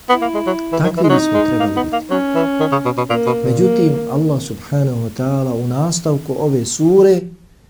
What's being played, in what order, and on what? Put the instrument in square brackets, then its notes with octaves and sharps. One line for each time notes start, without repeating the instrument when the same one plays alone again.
[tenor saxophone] B3 [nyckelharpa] E4
[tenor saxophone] A#3
G#3
F#3
E3
D#3
E3
G#3
[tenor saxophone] F#3 [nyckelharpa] D#4
[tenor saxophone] G#3
A#3
B3
A#3
[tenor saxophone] F#3 [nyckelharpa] C#4
[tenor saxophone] E3
D#3
C#3
B2
B2
[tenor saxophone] A#2 [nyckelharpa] A#3
[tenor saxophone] B2
A#2
[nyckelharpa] A#3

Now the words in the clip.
Takvi bismo trebali biti. Međutim, Allah subhanahu wa ta'ala u nastavku ove sure